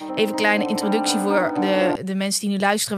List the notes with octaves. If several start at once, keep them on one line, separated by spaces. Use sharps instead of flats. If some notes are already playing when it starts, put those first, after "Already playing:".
Already playing: D#3 G3 D#4
C4
D#4
D3
G3
B3
D#4
D3
F3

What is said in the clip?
Even een kleine introductie voor de, de mensen die nu luisteren.